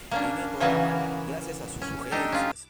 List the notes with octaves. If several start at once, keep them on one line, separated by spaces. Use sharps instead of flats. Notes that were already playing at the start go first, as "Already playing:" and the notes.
A#3 C#4 D4
C#3 E3 A#3 B3 C#4 F#4
C#4
D4 D#4 G4 A4
C#4 F4